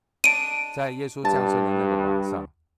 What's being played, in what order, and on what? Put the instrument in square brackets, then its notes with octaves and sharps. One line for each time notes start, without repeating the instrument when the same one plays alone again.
[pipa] G#3 D4 [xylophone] D7 D#7
[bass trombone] G2 [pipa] A5